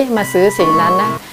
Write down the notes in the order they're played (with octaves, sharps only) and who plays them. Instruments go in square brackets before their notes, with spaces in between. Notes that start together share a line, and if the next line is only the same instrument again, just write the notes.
[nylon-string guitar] C3 [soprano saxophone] B5
[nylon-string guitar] G#3 A#3 D4 [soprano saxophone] F4 [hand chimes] C#6
[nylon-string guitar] B2 G#3 [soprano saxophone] E5
[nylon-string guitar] A#4
[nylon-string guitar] F2 C3 [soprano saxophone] E4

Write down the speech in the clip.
มาซื้อสิ่งนั้นนะ